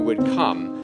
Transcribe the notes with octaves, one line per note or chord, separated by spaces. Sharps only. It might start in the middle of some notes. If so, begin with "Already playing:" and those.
Already playing: D#4
C4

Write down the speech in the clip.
would come,